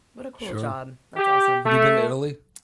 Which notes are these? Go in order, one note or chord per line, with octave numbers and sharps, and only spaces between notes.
G4
A3